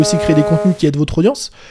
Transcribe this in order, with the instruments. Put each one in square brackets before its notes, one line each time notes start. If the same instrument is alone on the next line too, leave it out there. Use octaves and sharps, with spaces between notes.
[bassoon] G#3